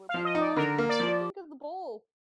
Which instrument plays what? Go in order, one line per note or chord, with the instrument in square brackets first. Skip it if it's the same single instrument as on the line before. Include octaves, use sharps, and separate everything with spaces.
[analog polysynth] F5
[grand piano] F3
[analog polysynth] D#5
[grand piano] D#4
[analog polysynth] D5
[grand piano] D3 [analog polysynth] A#4
[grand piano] A#3
[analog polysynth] D5
[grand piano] F3